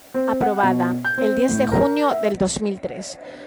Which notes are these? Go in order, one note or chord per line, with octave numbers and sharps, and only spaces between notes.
C4
F#5
B2
G6
C4
A2
A#4
E5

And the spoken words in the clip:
aprobada el 10 de junio del 2003.